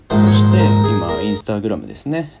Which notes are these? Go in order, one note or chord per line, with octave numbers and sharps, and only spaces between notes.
A#1 G#2 D#3 C5
C#5
C5
C5
A#4
G#4
A#4